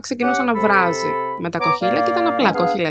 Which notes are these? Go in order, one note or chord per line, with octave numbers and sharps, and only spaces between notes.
C#4 G4 F#5
C3 A4 B5
B3 C#5 A#5 D6
A#2 A#3 D5 F5
D#3 F#3 G#3 C#4 E4
B3 D4 G#4 F5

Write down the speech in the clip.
ξεκινούσε να βράζει με τα κοχύλια και ήταν απλά κοχύλια,